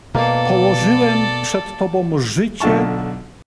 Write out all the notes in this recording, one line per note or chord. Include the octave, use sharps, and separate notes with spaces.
B2 A#3 A4 D5
B1 D3 F4 A5 C#6